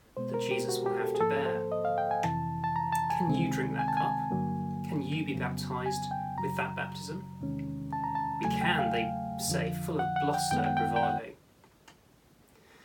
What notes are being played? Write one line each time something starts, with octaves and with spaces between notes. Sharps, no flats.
B2 G#3 B3 C5
A#4
G4
F#4
G4
A4
G#4
G#2 F3 A#3 A4
C5
D#5
F5
G5
G#5
F2 C3 E3 A5
A5
A#5
A5
G#5
C#2 C3 D#3 G#3 C4
G#5
A5
G#5
G2 D3 F#3 A#3
F2 C#3 F#3 B3
G#5
G5
F#2 C#3 F#3 A#5
E2 C3 D#3 G#3 C#4
A5
A#5
A5
E2 C#3 F#3 A3 G#5
G5
F5
F2 D3 F3
F#5
F#5
G5
F#2 D#3 G#3 B3 G5
F#5
G5
G5
G5
F#5